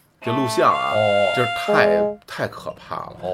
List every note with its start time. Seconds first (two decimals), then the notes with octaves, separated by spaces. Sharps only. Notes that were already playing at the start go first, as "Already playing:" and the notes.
0.23 A3
0.71 F5
1.68 G#3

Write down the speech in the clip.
这录像啊，就是太太可怕了，